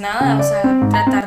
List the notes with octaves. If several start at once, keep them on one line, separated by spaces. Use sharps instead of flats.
C#3
D5
C4
G#2
A#5
C4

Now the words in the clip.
nada, o sea, tratar